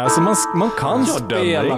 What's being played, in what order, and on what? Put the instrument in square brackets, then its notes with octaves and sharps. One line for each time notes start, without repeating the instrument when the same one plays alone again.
[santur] A#3 D#4 E4 A4